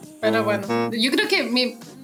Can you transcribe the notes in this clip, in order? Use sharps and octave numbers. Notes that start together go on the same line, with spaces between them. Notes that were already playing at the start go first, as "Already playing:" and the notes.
A2
A#2